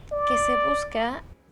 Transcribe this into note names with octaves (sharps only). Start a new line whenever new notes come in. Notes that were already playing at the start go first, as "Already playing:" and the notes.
D5